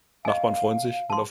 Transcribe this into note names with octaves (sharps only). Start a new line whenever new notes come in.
D#5 F5 G#5
A5 C6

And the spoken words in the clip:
Nachbarn freuen sich, wenn du auf